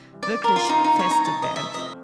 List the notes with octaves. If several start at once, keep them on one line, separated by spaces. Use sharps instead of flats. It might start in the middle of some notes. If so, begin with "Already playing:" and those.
D5
A#4
F4
D#4
D#4
C#5
A#5
A5
D#5
E5
D#5